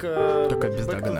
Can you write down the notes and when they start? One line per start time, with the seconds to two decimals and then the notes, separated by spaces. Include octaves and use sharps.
0.16 G4
0.20 A4
0.61 C5
1.03 D5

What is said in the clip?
э, Только без Back to Дагана.